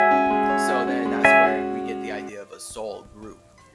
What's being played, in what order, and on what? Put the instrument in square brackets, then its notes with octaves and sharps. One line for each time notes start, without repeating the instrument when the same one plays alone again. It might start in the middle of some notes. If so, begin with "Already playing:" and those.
Already playing: [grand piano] G#3 F#4 C#5 [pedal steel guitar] E5 G#5
[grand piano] C#4
G#3
C#5
F#4
C#4
G#3
[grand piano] C#5 [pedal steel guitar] E5 G#5
[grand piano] F#4